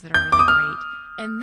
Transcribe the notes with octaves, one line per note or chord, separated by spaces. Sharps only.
G6
D6
D#6
F6